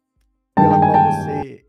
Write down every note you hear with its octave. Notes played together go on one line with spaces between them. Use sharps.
G2 D#3 G#3 G5 A5
G5
G#5
G5 A5